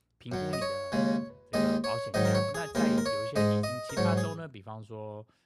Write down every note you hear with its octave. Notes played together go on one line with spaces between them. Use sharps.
F#2 F#3
D#5
C#5
D#2 C#3 G#3
D#2 D#3 G#3 D#5
C#5
G#2 D#3 F#3 D#5
A#4
C#5
G#4
D#2 D#3 G#3 A#4
A#4
C#5
G#2 G#3 D#5
D#5
A#4
G#2 F#3 C#5
G#4